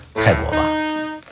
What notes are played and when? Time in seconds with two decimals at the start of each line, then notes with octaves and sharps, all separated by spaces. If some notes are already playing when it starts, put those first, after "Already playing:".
0.16 A2
0.52 D#4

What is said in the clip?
泰国吧，